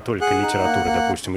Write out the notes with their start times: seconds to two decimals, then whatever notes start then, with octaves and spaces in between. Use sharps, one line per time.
0.21 G#4 F#5 F#6
0.43 D#4
0.63 A#3
0.85 A#3